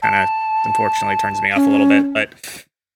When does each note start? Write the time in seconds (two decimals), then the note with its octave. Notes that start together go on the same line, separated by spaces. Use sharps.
0.02 A5
1.56 C#4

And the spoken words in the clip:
kind of unfortunately turns me off a little bit. But